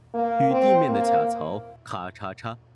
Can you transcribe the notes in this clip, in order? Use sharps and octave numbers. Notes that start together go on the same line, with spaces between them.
A#3
C4
A#3